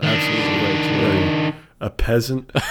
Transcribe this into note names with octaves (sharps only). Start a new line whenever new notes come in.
D#3 D4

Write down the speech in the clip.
Absolutely. way too what are you, a peasant?